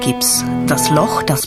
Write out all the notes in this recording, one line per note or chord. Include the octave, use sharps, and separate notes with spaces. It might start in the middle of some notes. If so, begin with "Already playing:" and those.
Already playing: B3
E2 B2 B3
A3